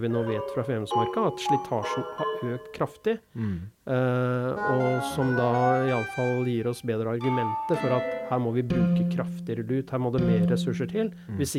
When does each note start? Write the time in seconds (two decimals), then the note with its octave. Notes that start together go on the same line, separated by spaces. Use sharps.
0.10 C#5 D5
0.27 G4 G#4 B5
0.91 F#4 A#4 G#5 C6
1.45 G#5 C#6
1.83 C#4 G#4 B4 D#5 A#5 C6
2.18 A4 D#5 C6
4.56 G#3
4.80 F5
4.97 C#4
5.09 D#2
5.21 B4
5.35 A#3
5.53 F#5
5.70 G4
5.88 G5
6.09 G5
7.21 D#4 A5 D6
7.74 C#3 A3 A#3 D4 E5
8.00 C4 B4
8.70 F3
10.18 F3